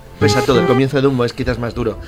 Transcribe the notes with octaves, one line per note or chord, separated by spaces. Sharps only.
G#2 G#4
F3 G4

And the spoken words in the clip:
Pese a todo, el comienzo de Dumbo es quizás más duro.